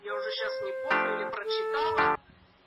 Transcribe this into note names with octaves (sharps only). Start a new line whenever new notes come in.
C5
C5
F3 A3 D4 G4
A4
D3 F3 A3 D4 G4